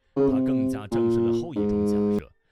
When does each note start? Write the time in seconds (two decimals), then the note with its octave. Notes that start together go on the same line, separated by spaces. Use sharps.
0.16 C#3
0.28 C3
0.91 A#2
1.56 G#2